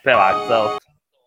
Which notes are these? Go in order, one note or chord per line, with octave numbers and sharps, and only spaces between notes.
G#4 D#5 F#5 C#6
D#6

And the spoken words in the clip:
per Axaroth.